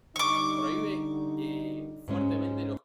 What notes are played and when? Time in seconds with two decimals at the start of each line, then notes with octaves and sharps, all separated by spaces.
0.16 D3 G3 D#4 C#6 D6
2.08 G#2 G#3 C#4